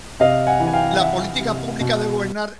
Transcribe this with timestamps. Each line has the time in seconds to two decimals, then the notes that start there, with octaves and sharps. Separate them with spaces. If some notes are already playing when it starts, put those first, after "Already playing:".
0.20 C3 D#5 F5
0.47 F#5 G#5
0.60 E3
0.68 G#5
0.73 F5 G5
1.00 E3 E5 F#5
1.40 C3
1.80 B2